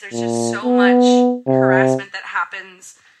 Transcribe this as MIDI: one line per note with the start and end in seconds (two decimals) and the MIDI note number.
0.12 0.54 46
0.65 1.36 59
1.48 1.94 48